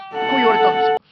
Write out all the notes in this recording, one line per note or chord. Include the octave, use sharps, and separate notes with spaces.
A4 F#5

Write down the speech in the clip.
こう言われたんですよ。